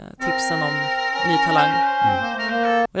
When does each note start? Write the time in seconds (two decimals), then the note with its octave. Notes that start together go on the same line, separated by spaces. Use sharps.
0.21 C4 A#4
1.12 C#4
1.57 C5
1.71 A#4
1.84 C5
2.03 C4
2.19 A#3
2.33 A3
2.38 A#4
2.49 A#3 C5
2.64 A4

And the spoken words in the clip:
tipsen om ny talang. Mm. Och